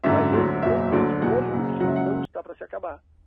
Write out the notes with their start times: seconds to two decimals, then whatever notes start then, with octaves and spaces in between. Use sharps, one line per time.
0.04 G#1 F#2 D3 E5
0.33 D2 D3 F#3
0.62 F#1 E2 B2 F#3 E5
0.92 D2 D3 F#3 D5
1.21 E2 B2 F#3 F#5
1.51 F#1 F#2 C#3
1.80 C#2 C#3 F#3 F#5
1.88 E5
1.96 F#5